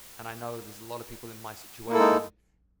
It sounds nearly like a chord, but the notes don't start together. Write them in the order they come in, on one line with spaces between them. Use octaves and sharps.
A#3 E4 A4 G#3 D#4